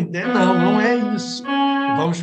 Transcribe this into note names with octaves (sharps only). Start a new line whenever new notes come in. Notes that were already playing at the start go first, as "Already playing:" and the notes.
B3
C#4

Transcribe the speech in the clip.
ideia, não, não é isso. Vamos